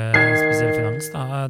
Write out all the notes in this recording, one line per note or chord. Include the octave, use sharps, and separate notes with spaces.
D#3 G#6 C7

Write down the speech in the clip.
spesielt finans, da.